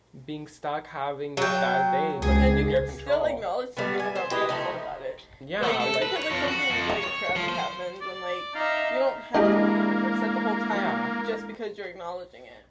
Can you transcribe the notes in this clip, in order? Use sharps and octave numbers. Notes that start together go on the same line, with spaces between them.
F#3 G5
C#2 G#4
G3 A3 B3
G#5
C5
E4 G4 B4 D#5
F3 A3 D#4
A3
A4
B4
C#5
F2
F#4
F2
C#5
C#5
F3
C5
D5
D#4 E5 F5
G#3 A#3 D4 E4 G4 G#4 D#5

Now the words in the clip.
being stuck having this bad day, but it's in your control. and you in your can control. still acknowledge something without being upset about it. yeah, like, just like, because like something like crabby happens and like you don't have to be like upset the whole time Yeah. just because you're acknowledging it.